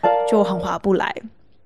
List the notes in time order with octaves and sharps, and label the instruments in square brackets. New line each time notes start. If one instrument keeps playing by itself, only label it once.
[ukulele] A#4 D5 F5 A5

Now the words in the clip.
就很划不来。